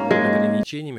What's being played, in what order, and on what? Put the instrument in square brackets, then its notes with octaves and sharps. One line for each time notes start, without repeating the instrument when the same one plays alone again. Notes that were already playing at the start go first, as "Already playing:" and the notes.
Already playing: [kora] G#2 A#3 C#4
G#3